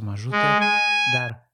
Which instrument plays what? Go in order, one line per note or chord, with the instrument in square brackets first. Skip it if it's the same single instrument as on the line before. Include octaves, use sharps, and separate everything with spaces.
[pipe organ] G#3
G#5